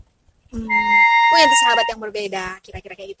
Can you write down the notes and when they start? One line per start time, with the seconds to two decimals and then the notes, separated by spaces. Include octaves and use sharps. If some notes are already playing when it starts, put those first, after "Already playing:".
0.70 A#5 C7
1.51 F7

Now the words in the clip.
hmm, punya sahabat yang berbeda kira-kira kayak gitu.